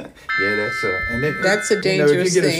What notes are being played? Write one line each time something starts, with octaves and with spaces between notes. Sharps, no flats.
E6 G6 A6 C7
F#6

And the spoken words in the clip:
Yeah, that's uh, and it, That's a You know, if you get thing.